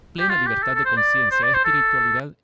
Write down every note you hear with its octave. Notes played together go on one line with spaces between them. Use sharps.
G4
F4
G4
A4
A4
C5
D5
C5
D5
C5
A4